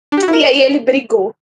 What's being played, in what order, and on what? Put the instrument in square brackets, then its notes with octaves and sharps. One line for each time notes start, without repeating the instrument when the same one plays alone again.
[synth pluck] D4
G4
F#4
E4
A#4